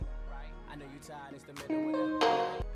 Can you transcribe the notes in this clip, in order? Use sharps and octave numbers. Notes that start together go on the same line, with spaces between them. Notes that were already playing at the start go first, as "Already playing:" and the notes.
D#4
C5
F#3 A#3